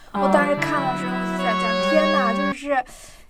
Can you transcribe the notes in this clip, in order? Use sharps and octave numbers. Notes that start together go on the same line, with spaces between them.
G3 D4
D3 E4
F#3
E4
C#5
G3
C#5